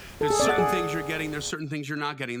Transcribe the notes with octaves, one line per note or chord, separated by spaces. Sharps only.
A4
G#4
D5
F#5
G#4